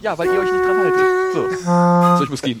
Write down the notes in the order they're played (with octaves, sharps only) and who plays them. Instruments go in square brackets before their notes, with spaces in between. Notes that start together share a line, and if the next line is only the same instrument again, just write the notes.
[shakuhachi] F#4
[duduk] F3
[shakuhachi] D#6